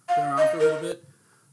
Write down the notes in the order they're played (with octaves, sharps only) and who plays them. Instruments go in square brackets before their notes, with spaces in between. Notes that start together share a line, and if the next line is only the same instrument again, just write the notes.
[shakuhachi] F5
D#5
A#4